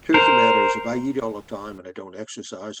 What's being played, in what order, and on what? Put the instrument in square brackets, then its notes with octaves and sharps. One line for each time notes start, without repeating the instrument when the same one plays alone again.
[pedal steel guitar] A#4 C5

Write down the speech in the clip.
Truth of the matter is if I eat all the time and I don't exercise,